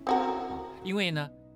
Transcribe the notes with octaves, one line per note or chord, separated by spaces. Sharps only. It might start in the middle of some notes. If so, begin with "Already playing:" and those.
C4 F#4 A#4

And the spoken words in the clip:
啊，因为呢，